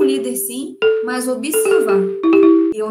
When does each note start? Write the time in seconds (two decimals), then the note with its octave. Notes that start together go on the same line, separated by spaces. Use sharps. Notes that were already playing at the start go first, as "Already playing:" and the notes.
Already playing: G4
0.82 A4
1.54 A4
1.65 G4
1.71 A4
1.89 G4
2.23 E4
2.33 G4
2.43 E4